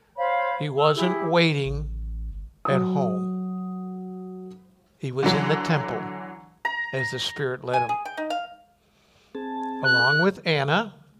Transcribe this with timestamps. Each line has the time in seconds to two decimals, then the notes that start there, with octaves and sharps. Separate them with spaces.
0.17 C5 C#5 F5 B5
0.77 E6
0.94 E4 G4 G#4
1.65 A1
2.31 G1
2.65 F#3 D#6
5.23 D3 E3 F#3
6.65 A#5
7.74 G#5
7.89 G#4
8.05 G5
8.17 D#4
8.30 F5
9.35 C4 G#4 A5
9.84 F#6